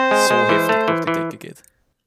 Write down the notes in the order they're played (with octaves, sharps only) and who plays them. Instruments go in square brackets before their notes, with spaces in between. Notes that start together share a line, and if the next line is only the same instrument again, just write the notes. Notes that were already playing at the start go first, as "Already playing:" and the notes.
Already playing: [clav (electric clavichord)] C4 [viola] C5
[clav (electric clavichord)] G#3
G#3
E3
A3
E3
E3